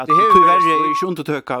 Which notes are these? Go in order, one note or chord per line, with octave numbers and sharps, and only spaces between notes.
D6
C#6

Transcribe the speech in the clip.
att tyvärr är sjunt att öka